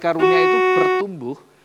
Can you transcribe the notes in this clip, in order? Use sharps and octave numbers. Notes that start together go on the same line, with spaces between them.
F#4